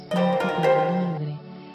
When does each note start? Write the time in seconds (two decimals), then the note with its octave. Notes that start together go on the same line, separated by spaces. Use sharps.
0.11 D#5
0.16 G3 G4 C5
0.32 A#3
0.40 F4 A#4
0.48 D#3
0.63 D#3 G4 C5